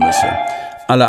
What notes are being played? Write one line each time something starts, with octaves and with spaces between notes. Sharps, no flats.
G5
D5
G#5
F5